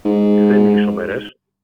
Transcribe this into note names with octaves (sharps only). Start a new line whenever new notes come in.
G#2